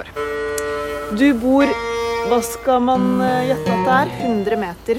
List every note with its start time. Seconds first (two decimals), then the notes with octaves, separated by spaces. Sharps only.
0.16 D3
1.60 A#3
2.95 G3
3.27 D#3
3.66 F#3
3.92 B2
4.20 F5